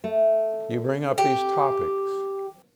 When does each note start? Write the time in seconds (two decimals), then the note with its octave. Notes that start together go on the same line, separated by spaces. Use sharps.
0.04 A3
1.18 G4